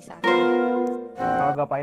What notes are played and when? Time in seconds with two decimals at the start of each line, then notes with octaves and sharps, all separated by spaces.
0.24 B3 F4 A#4 C5
1.17 A#1 E2 C4 F#5